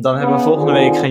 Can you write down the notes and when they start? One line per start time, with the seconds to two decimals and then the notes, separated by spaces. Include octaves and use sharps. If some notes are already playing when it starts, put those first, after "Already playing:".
0.17 C#3 B3
0.51 D3 D#3 C4 F4 G#4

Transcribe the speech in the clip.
dan hebben we volgende week, gaan